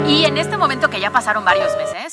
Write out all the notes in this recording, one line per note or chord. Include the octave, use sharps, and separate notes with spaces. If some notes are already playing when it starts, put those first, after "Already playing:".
Already playing: F#2 D3 G#3 F#5
D5
D#5